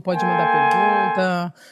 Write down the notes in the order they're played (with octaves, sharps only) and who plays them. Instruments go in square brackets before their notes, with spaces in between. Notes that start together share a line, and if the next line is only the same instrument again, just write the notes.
[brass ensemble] A#3 A4 C5 G5 G#5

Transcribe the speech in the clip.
Pode mandar pergunta.